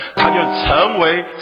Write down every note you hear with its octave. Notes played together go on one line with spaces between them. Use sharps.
G3 D#4 E5 F#5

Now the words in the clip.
他就成为